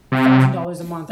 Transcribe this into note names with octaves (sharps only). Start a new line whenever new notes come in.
C3